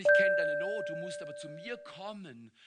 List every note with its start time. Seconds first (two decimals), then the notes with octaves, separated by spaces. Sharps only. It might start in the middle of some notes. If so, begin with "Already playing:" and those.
0.05 D5 G6